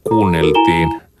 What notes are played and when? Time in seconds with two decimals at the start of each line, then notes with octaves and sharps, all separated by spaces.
0.08 A4 A#5
0.41 F#4 A4 A#4
0.55 E4 G#5 A#5 E7 G7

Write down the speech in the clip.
kuunneltiin,